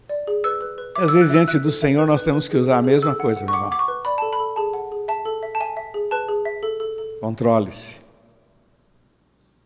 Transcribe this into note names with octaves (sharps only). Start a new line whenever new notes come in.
D5
G#4
B4 E6
B4
B4
E5 D6
E6
E5
F#6
E5 E6
E5 F#6
A4
E5
B4
B4
B4
G#4
G#4
G#4
A4 E6
F#5
F#5
C#6
F#5 D6
F#5 D6
C#6
B4
D5 B5
A4 A5
B5
A4
G#4 A5
F#5
G#4
E5 A5
A4
E5
A5
E5 G#5
E5
G#4
B4 A5
G#4
E5
A4
A4
A4